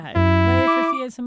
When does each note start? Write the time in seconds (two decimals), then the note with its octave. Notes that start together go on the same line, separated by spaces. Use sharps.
0.15 F#2 E4
0.67 D6